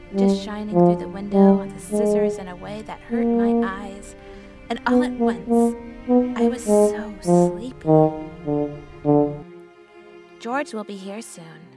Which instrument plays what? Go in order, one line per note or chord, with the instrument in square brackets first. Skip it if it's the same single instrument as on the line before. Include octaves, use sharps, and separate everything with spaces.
[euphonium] G3
F3
G3
G#3
A#3
B3
A#3
A#3
B3
A#3
G#3
F3
D#3
D3
D3